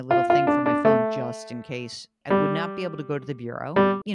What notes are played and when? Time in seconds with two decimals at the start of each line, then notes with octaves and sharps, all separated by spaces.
0.11 F4
0.30 F4
0.47 D4
0.66 D4
0.85 A3
2.30 G3
3.76 G3